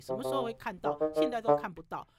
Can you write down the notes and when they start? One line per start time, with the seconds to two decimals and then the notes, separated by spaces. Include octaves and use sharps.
0.09 C3
0.24 C3
0.85 D3
1.00 D#3
1.16 D#3
1.47 D3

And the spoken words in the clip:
什么时候会看到？现在都看不到。